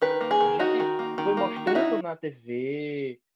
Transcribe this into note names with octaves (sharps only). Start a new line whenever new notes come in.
D#3 B4
A#3
G#4
D#3
D#4 F#4
D#3
A#3
D#3
A#3
D#3
F#4
D#4 E4